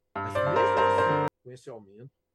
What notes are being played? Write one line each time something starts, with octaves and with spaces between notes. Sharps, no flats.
G2
C5 D5
G2
A#4 C5
G2 A#4 C5
A#4 C5
D3